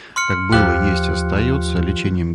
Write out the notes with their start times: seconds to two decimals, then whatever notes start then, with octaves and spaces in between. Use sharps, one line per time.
0.16 C6 F6 C#7
0.52 D#2 F3 F4 G4 F#6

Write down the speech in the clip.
как было, есть остается, лечением